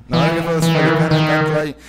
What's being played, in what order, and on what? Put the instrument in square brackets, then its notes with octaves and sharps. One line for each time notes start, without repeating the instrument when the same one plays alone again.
[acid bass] E3
E3
D#3
E3
D#3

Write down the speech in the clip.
Na hora que eu falei eu falei, caralho, tatuagem.